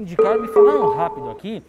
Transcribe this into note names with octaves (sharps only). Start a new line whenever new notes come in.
A4
G#4
A5